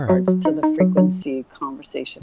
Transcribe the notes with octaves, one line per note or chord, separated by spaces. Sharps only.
F#3
F#3
D#4
D#4
F#3
F#3